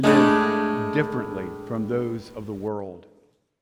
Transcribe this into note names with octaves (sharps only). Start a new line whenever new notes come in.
A2 G#3 A3 D4